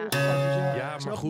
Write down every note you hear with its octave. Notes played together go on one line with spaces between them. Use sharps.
C#3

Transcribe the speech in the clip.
ton gepakt. Dus ja, Ja, maar snap goed.